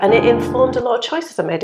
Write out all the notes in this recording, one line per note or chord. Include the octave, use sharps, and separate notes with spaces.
F1 D#2 D3 F3 G#3 G#5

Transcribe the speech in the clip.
And it informed a lot of choices I made.